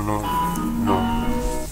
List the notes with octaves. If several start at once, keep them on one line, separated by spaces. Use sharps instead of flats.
F2 F3 G#3 D#4 G#5 B5
B2 A#3 D#4
F#2 D#3 A#3 F#5 A#5
B1 B2 F#3 B3 D#4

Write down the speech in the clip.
no, num